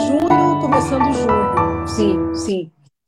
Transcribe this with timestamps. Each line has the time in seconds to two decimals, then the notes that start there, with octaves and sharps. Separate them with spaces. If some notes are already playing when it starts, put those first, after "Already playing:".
Already playing: D4 E5 A5
0.30 D3 F#5 B5
0.72 E2 A5 D6
1.00 A5 D6
1.15 B3
1.29 B5 E6
1.57 E2 A5 D6
1.99 E3